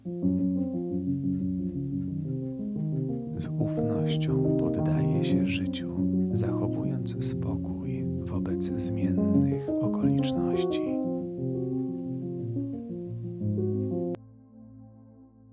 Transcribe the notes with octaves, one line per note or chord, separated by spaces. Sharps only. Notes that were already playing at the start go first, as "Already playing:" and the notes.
F3
F#2
F#2
C4
F3
F#2
C#3
F#2
F#2
F3
C#3
F#2
D#3
C3
C4
G#3
D#3
C3
A#3
D#3
D#3
D#4
A#3
D#3
D#3
C3
D#4
A#3
D#3
C3
F3
F#2
F#2
C4
F3
F#2
F#3
A#2
D#4
C4
F#3
A#2
C3
F2
C#4
F#3
C3
F2
F3
F#2
F4
C4
F3
F#2
G#3
C#3
G#4
D#4
G#3
C#3
C4
F3
F#4
D#4
C4
F3
F3
C3
F#4
C4
F3
C3
F3
A#2
C#4
A#3
F3
A#2
F3
G#2
F#4
C4
F3